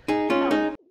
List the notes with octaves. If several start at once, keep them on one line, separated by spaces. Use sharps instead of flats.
D#4 G#4
C#4 F4
D#4 G#4